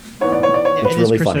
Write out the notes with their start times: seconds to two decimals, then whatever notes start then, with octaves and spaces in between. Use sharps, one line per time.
0.20 G#2 E3 B3 C#5
0.32 D5
0.43 C#5
0.54 D5
0.65 C#5
0.85 B4